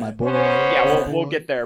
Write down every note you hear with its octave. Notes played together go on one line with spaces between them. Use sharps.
B3 C#4 C5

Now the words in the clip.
my boy. yeah, we'll we'll get there.